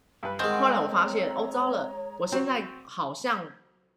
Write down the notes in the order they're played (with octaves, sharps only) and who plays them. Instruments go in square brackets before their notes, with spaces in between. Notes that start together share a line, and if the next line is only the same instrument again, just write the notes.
[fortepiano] G2 B4
[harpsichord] D#3 G#3 [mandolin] C4 [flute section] F#5 G#5 C6
[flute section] C#5 A#5
[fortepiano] C4 F#4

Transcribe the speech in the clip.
后来我发现，哦，糟了，我现在好像